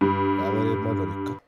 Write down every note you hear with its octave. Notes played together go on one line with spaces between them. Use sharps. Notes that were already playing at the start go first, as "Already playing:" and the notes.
G2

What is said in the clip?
Jeg var i Mallorca.